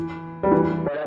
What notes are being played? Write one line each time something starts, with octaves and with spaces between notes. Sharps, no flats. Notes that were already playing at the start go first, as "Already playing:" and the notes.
Already playing: E3
G3
E3